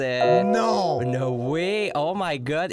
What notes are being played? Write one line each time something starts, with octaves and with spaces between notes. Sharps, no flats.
F#4 B4 D#5 F5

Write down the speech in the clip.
euh, non! No way! Oh my god!